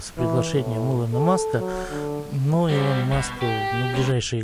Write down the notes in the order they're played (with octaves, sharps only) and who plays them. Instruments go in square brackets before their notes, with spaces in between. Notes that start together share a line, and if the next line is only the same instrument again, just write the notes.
[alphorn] E3
A2
A4
F#3
D3
[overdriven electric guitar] G3 C4
B2
G4
C#2 C#4